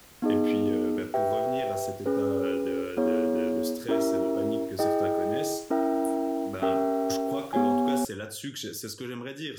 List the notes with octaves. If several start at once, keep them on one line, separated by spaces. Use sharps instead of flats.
B3 D#4 G#4 D#5
G4 B4 E5 G5
C#4 G#4 B4
B3 E4 G#4 C#5
C#4 E4 G4 A#4 E5
E4 G#4 D#5 G5
C#4 E4 A#4 E5 G5
C#4 G4 A#4 E5 G5
B3 G4 C#5 G#5